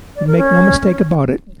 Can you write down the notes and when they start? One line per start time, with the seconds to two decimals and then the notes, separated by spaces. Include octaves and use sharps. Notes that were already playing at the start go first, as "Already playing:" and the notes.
0.16 D5
0.27 A#4
0.38 C#4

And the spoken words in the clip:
And make no mistake about it,